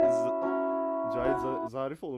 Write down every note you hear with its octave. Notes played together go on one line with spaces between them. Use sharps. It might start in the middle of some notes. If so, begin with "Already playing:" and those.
Already playing: F#3 C#4 E4 E5
F#3 C#4 E4
F#3 C#4 E4 F#5